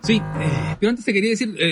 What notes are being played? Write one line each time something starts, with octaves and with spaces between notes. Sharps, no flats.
G#1
G2 D#3 F#3